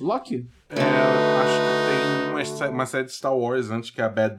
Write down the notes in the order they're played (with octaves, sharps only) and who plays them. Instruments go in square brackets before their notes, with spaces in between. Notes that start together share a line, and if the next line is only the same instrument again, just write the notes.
[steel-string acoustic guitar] D3 A3 [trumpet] D#4 [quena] F#4 [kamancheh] B4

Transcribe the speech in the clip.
Loki? É, acho que tem uma, uma série de Star Wars antes, que é a Bad